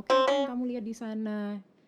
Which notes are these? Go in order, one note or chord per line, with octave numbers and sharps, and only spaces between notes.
C4
C#4